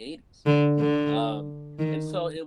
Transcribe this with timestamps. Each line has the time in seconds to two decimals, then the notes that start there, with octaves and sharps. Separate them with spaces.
0.46 D3
0.79 D3
1.79 D#3